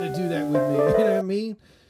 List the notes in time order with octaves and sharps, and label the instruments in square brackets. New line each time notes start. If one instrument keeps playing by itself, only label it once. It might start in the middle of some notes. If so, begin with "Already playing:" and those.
Already playing: [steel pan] G4 [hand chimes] F#5
[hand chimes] D5
D4
[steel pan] C5 [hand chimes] E5
[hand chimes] A4 [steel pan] D5
[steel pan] C5
[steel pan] B4 [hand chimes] E5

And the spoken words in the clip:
to do that with me. You know what I mean?